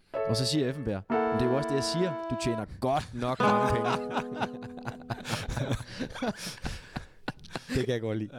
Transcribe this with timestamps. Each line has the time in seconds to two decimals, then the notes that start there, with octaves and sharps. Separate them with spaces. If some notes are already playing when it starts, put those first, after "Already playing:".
0.14 A4 C#5 E5
1.10 A#3 E4 A4 F#5
3.40 G#3 B3